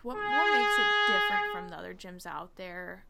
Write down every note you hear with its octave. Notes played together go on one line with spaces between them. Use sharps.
G#4